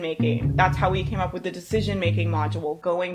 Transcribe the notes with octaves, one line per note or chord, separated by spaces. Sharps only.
A#2 A#3
A1 D2 C#3
D1 G1
G#2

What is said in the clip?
making that's how we came up with the decision making module going